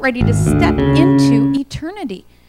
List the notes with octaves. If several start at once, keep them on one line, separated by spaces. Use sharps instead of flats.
G#1
D2
C#3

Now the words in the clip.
ready to step into eternity.